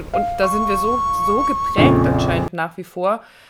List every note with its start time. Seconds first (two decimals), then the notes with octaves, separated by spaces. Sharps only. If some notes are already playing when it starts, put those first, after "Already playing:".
0.14 F5
0.43 C#6
1.77 A#1 F2 C#3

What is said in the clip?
Und da sind wir so, so geprägt anscheinend nach wie vor,